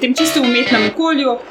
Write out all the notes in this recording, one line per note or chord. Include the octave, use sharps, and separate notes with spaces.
D5 E5
F4
G3 D#4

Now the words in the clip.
tem čisto umetnem okolju,